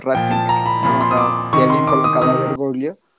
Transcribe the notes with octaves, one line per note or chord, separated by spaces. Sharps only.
A#2 F3 G5
A5
A#5
B5
A#2 F3 B5
C6
D#6
D6
C3 D#3 C#6
C6
D6
D#6
C3 D#3 D#6